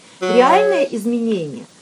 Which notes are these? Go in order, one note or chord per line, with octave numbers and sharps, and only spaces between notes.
F#3
C#5